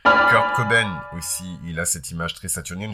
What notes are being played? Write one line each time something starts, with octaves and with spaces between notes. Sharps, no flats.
D5 G#5 B5 F6